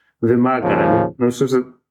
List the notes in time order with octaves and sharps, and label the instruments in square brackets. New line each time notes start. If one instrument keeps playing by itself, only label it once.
[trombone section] D#2 C#3 F3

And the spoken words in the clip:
wymagań, no że